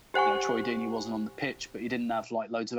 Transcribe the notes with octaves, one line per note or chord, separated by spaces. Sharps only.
G4 C5 F#5 G#5 C#6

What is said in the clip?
you know, Troy Deeney wasn't on the pitch, but he didn't have like loads of